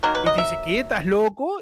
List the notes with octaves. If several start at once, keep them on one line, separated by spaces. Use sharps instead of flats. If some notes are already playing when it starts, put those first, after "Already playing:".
D#3 F#3 A#3 A#4
B4
D#5
E5